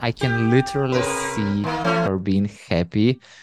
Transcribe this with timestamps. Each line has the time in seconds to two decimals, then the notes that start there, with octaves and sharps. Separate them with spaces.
0.21 G4
0.92 C3 A#4 B4
1.64 D#3 A#3
1.84 E3 A3 C#4